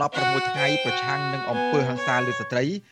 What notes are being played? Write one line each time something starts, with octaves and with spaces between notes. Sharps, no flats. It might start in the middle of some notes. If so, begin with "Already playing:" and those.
F#4 F#5
C5 G5
F#4
B3 G#5
C#5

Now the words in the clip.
16ថ្ងៃប្រឆាំងនឹងអំពើហិង្សាលើស្ត្រី